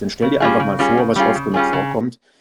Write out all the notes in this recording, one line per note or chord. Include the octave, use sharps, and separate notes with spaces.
C#3
G3 C#4 F4 G#4
C#3
G3 C#4 F4 G#4
C#3
G3 C#4 F4 G#4
C#3
G3 C#4 F4 G#4
C#3